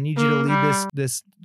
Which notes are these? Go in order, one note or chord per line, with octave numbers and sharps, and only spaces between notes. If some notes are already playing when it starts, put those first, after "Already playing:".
A#3
G3